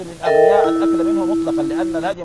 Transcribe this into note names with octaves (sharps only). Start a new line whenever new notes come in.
A4 A#4 D#5 E5 G5
E4